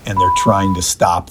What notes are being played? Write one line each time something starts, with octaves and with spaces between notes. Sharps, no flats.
B5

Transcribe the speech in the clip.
and they're trying to stop